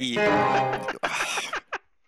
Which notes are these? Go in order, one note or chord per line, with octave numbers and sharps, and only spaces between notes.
G#3
G2
C3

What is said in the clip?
Ye-